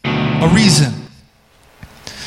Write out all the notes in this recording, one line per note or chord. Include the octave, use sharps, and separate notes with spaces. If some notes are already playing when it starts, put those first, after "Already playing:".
D2 B2 D#3 F#3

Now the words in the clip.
a reason.